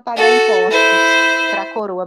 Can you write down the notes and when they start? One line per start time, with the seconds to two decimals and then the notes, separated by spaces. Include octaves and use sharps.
0.16 F#4 A4
0.72 E4 C5